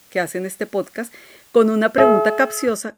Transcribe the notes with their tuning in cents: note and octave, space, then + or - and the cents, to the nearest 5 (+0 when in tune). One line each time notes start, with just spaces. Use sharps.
G#4 +45 E5 +5